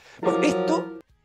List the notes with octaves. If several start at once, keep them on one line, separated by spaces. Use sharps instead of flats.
F3 F#3 E4 A#4 D6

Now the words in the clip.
Bueno, esto